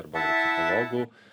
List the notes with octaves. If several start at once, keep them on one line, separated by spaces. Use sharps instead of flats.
E4 E5 F#5 A5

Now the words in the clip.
arba ir psichologų,